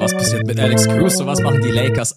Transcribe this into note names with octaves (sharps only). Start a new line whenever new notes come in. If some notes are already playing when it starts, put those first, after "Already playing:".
Already playing: F#3 D5
A2
A3 C5
F#3
A2 A#4
A2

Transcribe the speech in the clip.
Was passiert mit Alex Caruso? Was machen die Lakers?